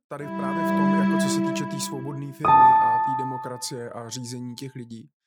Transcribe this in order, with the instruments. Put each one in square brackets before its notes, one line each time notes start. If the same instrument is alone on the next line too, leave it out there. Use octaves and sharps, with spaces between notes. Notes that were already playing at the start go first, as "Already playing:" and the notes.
[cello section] G3 E4
[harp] A5 D#6